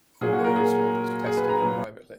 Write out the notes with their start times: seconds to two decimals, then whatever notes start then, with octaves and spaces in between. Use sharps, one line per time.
0.21 A#2 F#3 G#4
0.33 F#4
0.44 A#4
0.56 G#4
1.26 G#4
1.37 B4
1.49 A#5
1.61 A#2 F#3